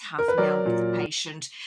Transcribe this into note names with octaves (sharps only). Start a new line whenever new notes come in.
A#4
B4
F#3 A#4 D5
A#2